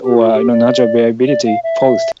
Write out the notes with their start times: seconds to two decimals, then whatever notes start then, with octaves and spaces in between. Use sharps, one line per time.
0.04 G4
0.15 F4
0.34 G4
0.52 D5
1.27 D5
1.46 F5
1.64 E5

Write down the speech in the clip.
or you know, natural variability post.